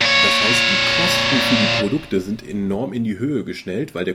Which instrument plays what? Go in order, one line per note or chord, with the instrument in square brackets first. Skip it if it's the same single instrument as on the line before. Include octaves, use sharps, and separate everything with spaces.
[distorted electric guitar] A#2 C#5